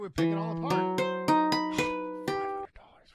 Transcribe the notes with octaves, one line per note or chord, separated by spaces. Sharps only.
E3
F#3
C5
D#4
B5
B4
G4